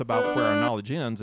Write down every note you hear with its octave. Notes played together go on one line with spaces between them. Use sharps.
B3
D4
D4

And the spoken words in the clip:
about where our knowledge ends.